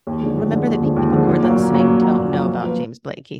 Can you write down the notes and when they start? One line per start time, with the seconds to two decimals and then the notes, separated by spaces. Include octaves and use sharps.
0.07 D#2
0.21 D3 F3 G#3
0.37 D#2
0.51 D3 F3 G#3
0.67 D#2
0.82 D3 F3 G#3
0.96 D#2
1.12 D3 F3 G#3
1.27 A#2
1.43 F#3 A#3
1.57 A#2
1.72 F#3 A#3
1.88 A#2
2.02 F#3 A#3
2.17 A#2
2.33 F#3 A#3
2.47 F3
2.63 A#3 F4 B4